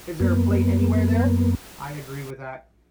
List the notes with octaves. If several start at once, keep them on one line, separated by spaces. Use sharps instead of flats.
F#2 A#3 B3